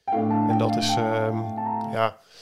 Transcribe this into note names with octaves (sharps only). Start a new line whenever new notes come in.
G5
A2 A3 D4 F5
A5
G5
F5
G5
A5
A#5